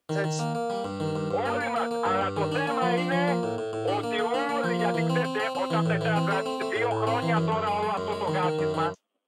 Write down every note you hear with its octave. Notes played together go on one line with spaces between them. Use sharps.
D#3
D#3
A#3
A#3
G3
G2
D#3
G2
G2
A#3
A#3
A#3
A#3
G2
G2
D#3
D4
A#3
F3
D4
F3
A#3
A2
A2
A2
D4
A#3
A#3
D4
A#3
F3
A#3
E3
C4
C4
C4
C4
E3
A2
E3
C4
A3
C4
A3
A2
A2
C4
E3
F#2
F#2
G#3
G#3
F#2
G#3
D#3
D#3
F#2
D#3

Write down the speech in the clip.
Έτσι. Όλοι μας. Αλλά το θέμα είναι ότι όλοι, γιατί ξέρεις, ε, όταν πετάς δύο χρόνια τώρα όλο αυτό το γάβγισμα,